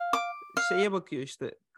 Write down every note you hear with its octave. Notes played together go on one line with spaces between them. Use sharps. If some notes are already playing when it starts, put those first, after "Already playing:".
Already playing: F5
D6
F5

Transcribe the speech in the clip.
Şeye bakıyor işte